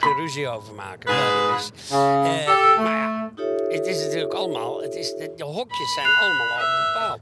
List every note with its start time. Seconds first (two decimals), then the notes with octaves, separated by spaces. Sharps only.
0.03 B5
1.08 G#2 G#4 B4
1.91 C#3
2.47 G4 A4
2.78 A3
3.37 D#4 F4 G4 A4 C#5 E5
5.71 B5
6.05 F#6 C7 F7
6.57 E5